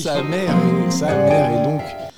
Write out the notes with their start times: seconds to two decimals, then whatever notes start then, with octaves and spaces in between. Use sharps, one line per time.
0.15 D#4 F4 F#4 A4 C5 D#5
0.47 F3 F#3 G#3 A#3 C4
1.08 G#2 F3 G3 G#4 D5 F#5
1.30 D3 F4 G#4 G5 G#5
1.79 E5 F5